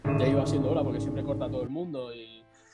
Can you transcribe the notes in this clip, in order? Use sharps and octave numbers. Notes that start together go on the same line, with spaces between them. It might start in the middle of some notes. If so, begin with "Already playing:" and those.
G#1 A2 D3 C#4 D#7 E7